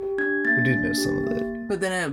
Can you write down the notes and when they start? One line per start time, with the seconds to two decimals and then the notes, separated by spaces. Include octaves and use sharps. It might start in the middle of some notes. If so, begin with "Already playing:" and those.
Already playing: G4
0.18 D4 G#6
0.45 A#3 A6
0.71 D4
0.98 G4
1.23 A#3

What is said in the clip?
we did know some of that. But then